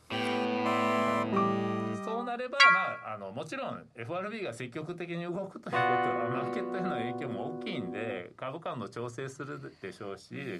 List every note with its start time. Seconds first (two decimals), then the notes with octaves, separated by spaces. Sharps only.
0.12 A2 B3 G4
0.65 E4 D5 C6
1.32 G3 D#5 D6
2.60 C#6 F6 G#6 B6 D7
5.73 B3 F4 F#4 D5 F#5